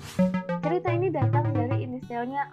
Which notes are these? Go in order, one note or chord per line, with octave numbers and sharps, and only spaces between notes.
F#3
F#3
F3
E3
A#2
A2
A#2
A2
G#2
A2